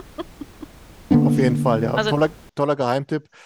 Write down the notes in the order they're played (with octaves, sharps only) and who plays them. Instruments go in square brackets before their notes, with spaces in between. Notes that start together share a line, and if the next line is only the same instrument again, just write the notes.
[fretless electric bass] D3 A#3 B3 D4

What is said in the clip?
Auf jeden Fall, ja. Also, toller, toller Geheimtipp